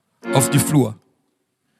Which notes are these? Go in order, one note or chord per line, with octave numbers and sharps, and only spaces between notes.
F#3 A#3 C#4 F4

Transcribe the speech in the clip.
auf die Flur.